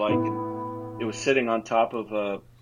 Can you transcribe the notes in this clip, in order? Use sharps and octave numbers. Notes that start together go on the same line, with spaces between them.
A2 B3 E4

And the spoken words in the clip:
like, and it was sitting on top of a,